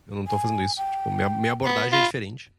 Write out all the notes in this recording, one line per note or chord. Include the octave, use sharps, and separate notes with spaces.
G#5
G5
B3 B4
F4 B5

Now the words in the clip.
Eu não tô fazendo isso. Tipo, minha, minha abordagem é diferente.